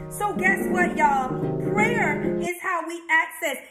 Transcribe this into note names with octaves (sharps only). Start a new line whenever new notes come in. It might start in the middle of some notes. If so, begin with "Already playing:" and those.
Already playing: D#3 F#3
F3 G#3
F3 G#3
F#3 A#3
F3 G#3
F3 G#3
D#3 F#3
C3 D#3
D#3 F#3
F3 G#3
F3 G#3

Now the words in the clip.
So guess what, y'all? Prayer is how we access.